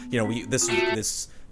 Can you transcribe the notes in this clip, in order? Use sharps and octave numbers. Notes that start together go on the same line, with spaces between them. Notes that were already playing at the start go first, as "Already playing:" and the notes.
Already playing: B3
C4
F4
A3 F#4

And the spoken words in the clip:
You know, we this was this